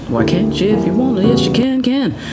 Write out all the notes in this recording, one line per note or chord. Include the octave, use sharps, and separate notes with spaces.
D2 D3 A#3 E4 G4
F#2 E3 G3 A#3
E2 C#3 G3 B3 F#4